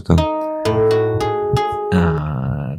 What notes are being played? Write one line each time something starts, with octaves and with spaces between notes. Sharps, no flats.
D#4
A2
F#4
G#4
G#4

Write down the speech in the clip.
to... A,